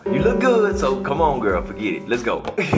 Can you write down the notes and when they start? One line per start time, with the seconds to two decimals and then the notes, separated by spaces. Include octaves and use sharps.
0.06 F#3 G3